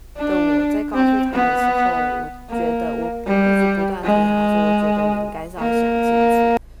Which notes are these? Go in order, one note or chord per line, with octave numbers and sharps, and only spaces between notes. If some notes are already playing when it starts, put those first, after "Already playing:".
D4
C4
B3
A#3
G3
G#3
A#3